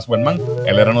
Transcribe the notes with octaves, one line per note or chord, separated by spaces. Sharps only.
A2 D5
A2 G#4
B2 A4
B4
C#5
D5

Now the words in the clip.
Superman. Él era uno